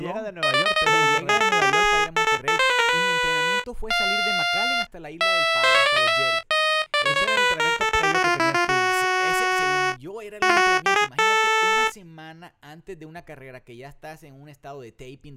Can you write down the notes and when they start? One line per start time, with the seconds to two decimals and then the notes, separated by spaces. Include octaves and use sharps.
0.43 D#5
0.54 D5
0.65 D#5
0.75 D#5
0.86 A4
1.29 G#4
1.41 A4
1.51 G#4
1.62 G4
1.73 G#4
2.16 A4
2.27 A4
2.48 A4
2.59 C5
2.70 B4
2.79 A#4
2.88 B4
3.90 F5
5.21 E5
5.63 C5
5.75 C#5
5.86 D5
5.96 D#5
6.07 E5
6.51 D#5
6.94 D5
7.06 C#5
7.16 C#5
7.28 C5
7.37 B4
7.60 A#4
7.81 A4
7.92 A4
8.03 G4
8.14 F#4
8.24 F4
8.40 E4
8.54 F4
8.69 F#4
10.42 F#4
10.50 F4
10.57 F#4
10.86 G4
10.96 G#4
11.19 A4